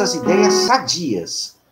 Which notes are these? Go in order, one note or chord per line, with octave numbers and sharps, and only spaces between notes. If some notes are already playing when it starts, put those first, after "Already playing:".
Already playing: B3
G#3 F#4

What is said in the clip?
as ideias sadias